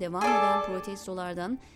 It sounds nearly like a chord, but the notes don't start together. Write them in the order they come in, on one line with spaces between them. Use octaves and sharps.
G#4 D5 A4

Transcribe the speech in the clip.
devam eden protestolardan